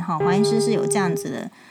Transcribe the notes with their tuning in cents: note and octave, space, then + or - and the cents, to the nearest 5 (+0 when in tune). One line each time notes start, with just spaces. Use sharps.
D3 +30 G4 +45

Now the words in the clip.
哈，黄医师是有这样子的